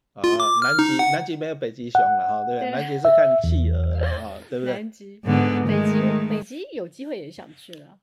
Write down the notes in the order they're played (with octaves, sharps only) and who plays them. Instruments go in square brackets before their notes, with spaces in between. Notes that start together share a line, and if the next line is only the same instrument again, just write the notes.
[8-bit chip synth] F4
D6
F6
D#4
F#5
[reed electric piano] F#5
E5
E2
[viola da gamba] G#2 D3 B3
D#3 G#3 A3